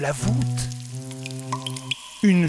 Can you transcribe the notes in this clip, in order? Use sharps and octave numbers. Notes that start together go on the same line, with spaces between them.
B2
C3